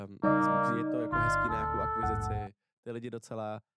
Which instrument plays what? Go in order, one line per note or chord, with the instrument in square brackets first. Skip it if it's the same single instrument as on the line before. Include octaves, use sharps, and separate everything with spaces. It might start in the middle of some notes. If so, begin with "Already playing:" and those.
[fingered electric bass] C#3 G3 [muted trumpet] A#3 [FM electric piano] D#4 D5 D#5
[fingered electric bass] G1 [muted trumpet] F4
[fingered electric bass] D1 [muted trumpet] A4
[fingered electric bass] A#1 E2 G#2 [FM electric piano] F#5